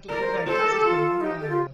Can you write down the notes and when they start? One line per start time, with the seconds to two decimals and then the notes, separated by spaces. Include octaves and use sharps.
0.09 A#4 D5
0.21 C5
0.34 D5
0.47 A4 C5
0.60 A#4
0.71 G4
0.84 F4
1.21 D#4 G4
1.41 A4
1.50 F4